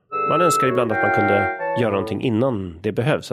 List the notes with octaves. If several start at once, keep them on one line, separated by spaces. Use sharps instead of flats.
G2 D3 G#4 E6
F#2 F#4 G#4
E4 F#4 A#4 C#5 F5 G5
E3 C#5 A5
A2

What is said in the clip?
Man önskar ibland att man kunde göra någonting innan det behövs.